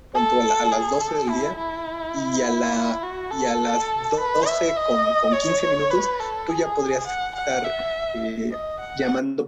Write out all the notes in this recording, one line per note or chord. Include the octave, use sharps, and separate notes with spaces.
A4
G#4
A4
E4
E4
F#4
A4
B4
E5
D#5
C#5
B4
A4
G#4
F#5
F#5
E5
D#5
F#5